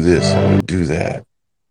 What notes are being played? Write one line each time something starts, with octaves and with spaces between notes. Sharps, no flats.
G2 D3 G3 E5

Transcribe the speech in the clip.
this, I'm going to do that.